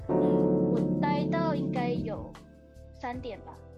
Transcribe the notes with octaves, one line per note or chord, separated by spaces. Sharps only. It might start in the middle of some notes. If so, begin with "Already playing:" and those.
D3 F3 F#3 A3 B3 D#4